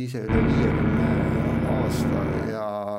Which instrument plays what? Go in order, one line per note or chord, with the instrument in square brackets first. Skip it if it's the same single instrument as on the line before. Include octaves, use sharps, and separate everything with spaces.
[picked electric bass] F#1 D#2 A2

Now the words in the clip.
ise üle viiekümne aasta ja